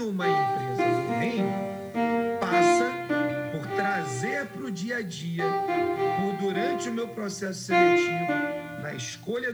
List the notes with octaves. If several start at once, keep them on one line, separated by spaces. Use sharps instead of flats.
G4
F4
A#3
G3
A#3
F4
D4
G4
G4
F4
G4
F4
F4
D4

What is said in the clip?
uma empresa do reino passa por trazer para o dia a dia, por durante o meu processo seletivo, na escolha